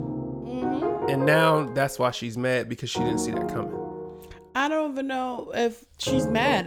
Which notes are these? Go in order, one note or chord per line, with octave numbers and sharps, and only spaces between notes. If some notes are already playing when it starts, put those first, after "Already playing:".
Already playing: C#2 C3 D#3 A#3
D#4 F#4
F4 G#4
F#4 A#4
G#4 C5
D#2 D#3 F#3 A#3 F#4 A#4
F4 G#4
F#4 A#4
D#2 C#3 G#3 C#4 G#4 C5
A#4 C#5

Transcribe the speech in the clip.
Mm-hmm. And now that's why she's mad because she didn't see that coming. I don't even know if she's mad.